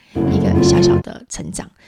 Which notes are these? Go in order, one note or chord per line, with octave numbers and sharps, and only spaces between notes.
F#1 F2 C#3 F#3 A3 E4
F#1 F2 C#3 F#3 A3 F4
F4